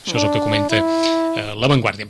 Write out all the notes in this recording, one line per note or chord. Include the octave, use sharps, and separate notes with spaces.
D4
E4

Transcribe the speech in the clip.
Això és el que comenta eh, La Vanguardia.